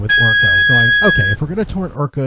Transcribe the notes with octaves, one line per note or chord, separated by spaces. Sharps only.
G#6